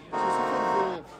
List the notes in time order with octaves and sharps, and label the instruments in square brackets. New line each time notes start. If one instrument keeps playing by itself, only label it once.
[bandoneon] D3 A3 A#3 C4 D#4 F#4